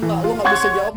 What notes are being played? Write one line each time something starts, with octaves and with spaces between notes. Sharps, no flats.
E3
F4
C#5 F#5 C6 C#6 F#6 G#6